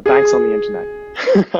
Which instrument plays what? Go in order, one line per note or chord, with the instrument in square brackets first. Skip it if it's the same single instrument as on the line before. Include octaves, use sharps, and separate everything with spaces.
[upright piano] G#4